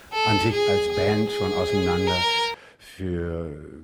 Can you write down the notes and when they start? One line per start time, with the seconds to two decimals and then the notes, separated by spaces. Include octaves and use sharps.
0.13 A4
0.52 G#4
0.91 G#4
1.29 G#4
2.07 A#4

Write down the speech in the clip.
an sich als Band schon auseinander für,